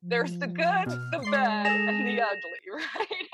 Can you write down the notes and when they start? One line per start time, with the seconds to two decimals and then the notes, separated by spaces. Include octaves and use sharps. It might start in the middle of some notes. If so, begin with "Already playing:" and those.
0.02 F3
0.86 B2 F6
1.22 G#3 D5 C6 C7
1.65 G#4 A4 A#6 E7 F7